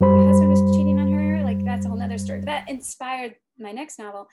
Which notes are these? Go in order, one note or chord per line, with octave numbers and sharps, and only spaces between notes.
F#2 G3 C5 B5